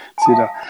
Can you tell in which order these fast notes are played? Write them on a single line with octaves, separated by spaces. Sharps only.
G#5 A5 D#6 F5 E5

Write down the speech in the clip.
Cedar.